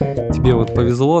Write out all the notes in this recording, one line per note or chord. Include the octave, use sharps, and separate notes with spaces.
C#3
A#2
D#2
E1
A#2
F2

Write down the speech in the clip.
Тебе вот повезло.